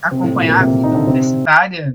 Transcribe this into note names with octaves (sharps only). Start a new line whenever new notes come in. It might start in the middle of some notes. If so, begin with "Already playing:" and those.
C3 C4
A2 A3
A#2 A#3
A#2 A#3
C3 C4
D#3 D#4
D3 D4
C3 C4